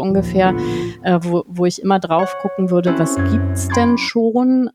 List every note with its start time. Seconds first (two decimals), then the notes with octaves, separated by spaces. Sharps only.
0.10 A#1 D#2 F3
0.46 A#1 A2 D3 B3 F4 B4
2.19 C#5 F#5
2.86 C4 C#4 E4 F#4 A4 B4
3.16 F#2 G#6
3.70 G5 B5 C6 D6 G#6 A6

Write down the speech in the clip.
ungefähr, äh, wo, wo ich immer drauf gucken würde, was gibt's denn schon,